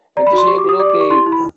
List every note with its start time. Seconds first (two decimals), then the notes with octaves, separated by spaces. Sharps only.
0.17 D5 A#5
0.27 B5
0.33 F#4
0.38 C6
0.47 G4 C#6
0.58 D6
0.64 G4 D#6
0.79 D5 D6
0.90 D6
0.95 G4
1.01 C#6
1.10 E4 C6
1.26 E4
1.32 B5